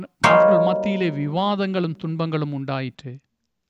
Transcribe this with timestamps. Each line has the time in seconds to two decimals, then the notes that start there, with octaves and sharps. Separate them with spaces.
0.23 F#3 G3 A#3 D#4 C5 C#5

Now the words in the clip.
அவர்கள் மத்தியிலே விவாதங்களும் துன்பங்களும் உண்டாயிற்று